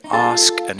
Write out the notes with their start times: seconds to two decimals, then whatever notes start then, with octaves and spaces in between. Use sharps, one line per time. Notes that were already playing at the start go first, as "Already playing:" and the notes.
0.04 D#4
0.13 F4 A4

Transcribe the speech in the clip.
ask. And